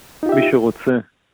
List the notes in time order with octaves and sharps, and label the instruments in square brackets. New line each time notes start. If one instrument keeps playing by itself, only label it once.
[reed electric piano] D#4
F4
G4
E5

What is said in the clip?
מי שרוצה,